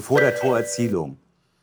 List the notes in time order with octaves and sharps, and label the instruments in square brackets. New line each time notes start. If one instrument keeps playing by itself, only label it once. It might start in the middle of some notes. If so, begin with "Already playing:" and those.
[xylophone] B4 D5 G6 B6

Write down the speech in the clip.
vor der Torerzielung.